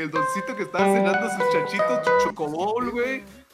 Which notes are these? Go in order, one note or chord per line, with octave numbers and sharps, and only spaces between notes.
C5
G3
F#5
B4
D#5
B4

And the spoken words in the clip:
El doncito que estaba cenando sus chachitos, su chocobol, güey.